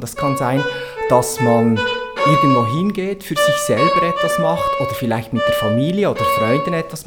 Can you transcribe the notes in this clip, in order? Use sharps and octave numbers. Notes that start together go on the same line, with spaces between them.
C#5
B4
A4
A4
B4
C#5
D5
C#5
D5
C#5
D5
C#5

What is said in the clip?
Das kann sein, dass man irgendwo hingeht, für sich selber etwas macht oder vielleicht mit der Familie oder Freunden etwas